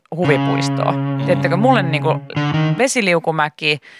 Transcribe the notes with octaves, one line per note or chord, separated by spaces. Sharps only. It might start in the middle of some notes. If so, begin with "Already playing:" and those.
C#3
D3
D#3